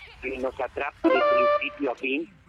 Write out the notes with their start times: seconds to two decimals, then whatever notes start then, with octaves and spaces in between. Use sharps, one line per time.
1.04 E4
1.10 C5
1.15 F5
1.21 D5